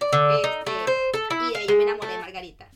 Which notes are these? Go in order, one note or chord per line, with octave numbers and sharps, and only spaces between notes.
D5
D3
D#4
A3
C5
A4
E4
F5
G#3
A3